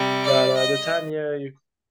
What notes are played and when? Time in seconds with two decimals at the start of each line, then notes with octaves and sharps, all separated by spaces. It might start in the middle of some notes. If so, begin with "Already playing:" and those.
Already playing: C3 G3
0.23 D5
0.58 D#5